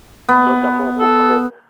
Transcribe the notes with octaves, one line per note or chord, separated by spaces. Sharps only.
B3
A4